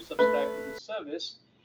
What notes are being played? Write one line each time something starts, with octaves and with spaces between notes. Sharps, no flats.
A3 B4